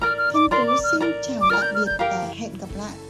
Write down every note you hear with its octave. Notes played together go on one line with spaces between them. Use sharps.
A#4 D5 A#5 F6
F6
D6
A#4 D5 A#5 C6
D6
F6
A#4 D5 A#5
D6
A#4 D5 A#5 F6
G6
F6
G6
G4 A#4 F5 A#5